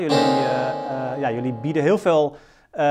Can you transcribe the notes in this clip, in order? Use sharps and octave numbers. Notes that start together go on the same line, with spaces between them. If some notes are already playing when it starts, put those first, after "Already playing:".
D3 A#3 C4 C#4 D#4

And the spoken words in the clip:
Jullie, ja, jullie bieden heel veel